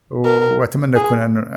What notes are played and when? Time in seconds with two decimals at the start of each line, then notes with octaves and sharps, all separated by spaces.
0.24 A#4
0.96 G#4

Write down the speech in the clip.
وأتمنى أكون